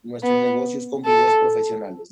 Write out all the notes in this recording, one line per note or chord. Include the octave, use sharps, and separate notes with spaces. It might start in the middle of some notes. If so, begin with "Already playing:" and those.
B3
A4